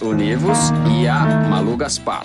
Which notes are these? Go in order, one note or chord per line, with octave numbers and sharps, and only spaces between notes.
D#2
D#3 A#3
D#2
D#3 A3